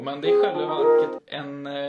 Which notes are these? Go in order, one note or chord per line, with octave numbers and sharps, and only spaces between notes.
C4 G#4
C4
F3
D#4
G#4
D#4 A#4
C4